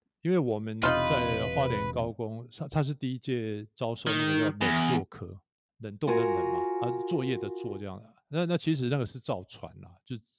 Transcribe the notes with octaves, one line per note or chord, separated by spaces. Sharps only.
E1 C3 D#4 F4 B4
D#3
E2
F4 F#4 A#4 G#5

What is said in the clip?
因为我们在花莲高工，他他是第一届招收那个叫冷作科，冷冻的冷嘛，啊，作业的作这样的。那那其实那个是造船呐，就